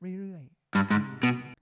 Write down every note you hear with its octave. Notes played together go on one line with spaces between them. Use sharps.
G2
G#2
B2